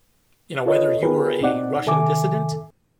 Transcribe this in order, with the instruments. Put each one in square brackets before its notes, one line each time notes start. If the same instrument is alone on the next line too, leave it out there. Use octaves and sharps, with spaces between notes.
[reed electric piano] F4 A4 B4 C#5 D#5
B3 F4 G4 G#4 A#4 B4
C4 D#4 D5 F#5
C3 D#3 A4 E5 G#5 D6